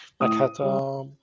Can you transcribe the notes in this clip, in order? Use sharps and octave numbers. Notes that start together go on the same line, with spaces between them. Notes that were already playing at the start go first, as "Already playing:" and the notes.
A2 D#6
G3